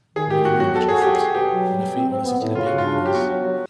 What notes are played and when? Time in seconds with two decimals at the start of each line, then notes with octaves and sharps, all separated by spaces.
0.16 D#3 G#4
0.30 D#3 G4
0.45 B3 F#4
0.60 F#3 F#4
0.75 F#4 A4
0.88 F#4 G#4
1.02 F#4 G4
1.15 G#4
1.20 F#4
1.35 B2 G4
1.50 F#3
1.65 G3
1.80 B2
1.95 C4
2.10 C4
2.25 B3
2.40 A2
2.55 C#3 F4
2.66 C#3 F#4
2.78 F4
2.84 D4
3.00 F#3
3.05 G4
3.14 B3 F#4
3.30 F#3
3.45 F#3